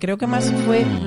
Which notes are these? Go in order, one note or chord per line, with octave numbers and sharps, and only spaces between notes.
B2 A3 C4 F#5